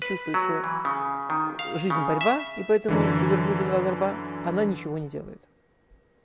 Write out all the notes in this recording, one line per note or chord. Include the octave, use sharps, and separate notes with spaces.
B4
F#3
E3
C#3
D#3
F5
C#3
E5
F#2 D3 E3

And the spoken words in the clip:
чувствует, что э, жизнь борьба, и поэтому у верблюда два горба, она ничего не делает.